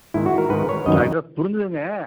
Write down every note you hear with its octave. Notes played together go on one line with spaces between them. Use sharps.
G#2 D#3 E4
F#4
A#4
G#2 D#3 B4
C#5
F#2 D#3 D#5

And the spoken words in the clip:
டாக்டர் புரிஞ்சுதுங்க.